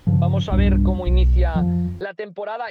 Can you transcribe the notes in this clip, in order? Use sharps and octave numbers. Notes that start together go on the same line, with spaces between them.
G2 C#3 F3
B1 E2 G2
B1
F2 F3